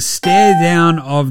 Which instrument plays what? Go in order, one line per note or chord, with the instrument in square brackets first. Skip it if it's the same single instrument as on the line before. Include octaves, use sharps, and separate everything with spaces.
[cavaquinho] G5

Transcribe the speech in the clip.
stare down of